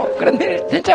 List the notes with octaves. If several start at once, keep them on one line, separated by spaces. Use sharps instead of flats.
G#4 C5
A4 C#5
C5 D#5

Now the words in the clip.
그런 일 진짜